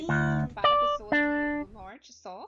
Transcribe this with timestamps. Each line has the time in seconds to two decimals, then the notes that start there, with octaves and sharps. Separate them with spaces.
0.09 D2
0.64 D5
1.12 D4